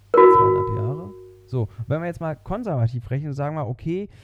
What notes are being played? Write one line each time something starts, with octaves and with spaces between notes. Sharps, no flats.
F#4 A#4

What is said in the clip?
zweieinhalb Jahre. So, wenn wir jetzt mal konservativ rechnen, sagen wir, okay,